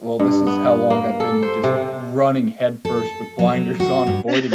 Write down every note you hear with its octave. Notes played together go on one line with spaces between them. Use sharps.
G2
B3
A#3
A4
C5
C3
A4
F#3
F#4
G2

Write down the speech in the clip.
Well, this is how long I've been just running headfirst with blinders on, and avoiding